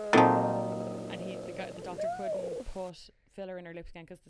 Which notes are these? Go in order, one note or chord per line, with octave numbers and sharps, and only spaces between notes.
A#2 D#3 F3 F#3 C4 D#4 A4 A6